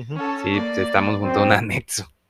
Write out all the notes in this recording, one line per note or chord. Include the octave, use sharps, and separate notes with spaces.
C#4 A4
A#3 D5
F#2 C4